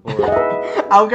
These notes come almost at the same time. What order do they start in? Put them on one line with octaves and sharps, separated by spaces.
G#4 F#5 D#5 E5 B4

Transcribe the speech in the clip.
puedo verlo. Aunque